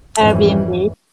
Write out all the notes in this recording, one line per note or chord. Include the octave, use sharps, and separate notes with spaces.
F2 G#2 E3 G3 C#4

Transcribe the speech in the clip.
Airbnb,